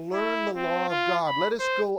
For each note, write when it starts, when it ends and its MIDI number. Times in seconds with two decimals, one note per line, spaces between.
0.13 0.48 64
0.56 0.87 60
0.89 1.17 65
1.27 1.47 83
1.59 1.80 72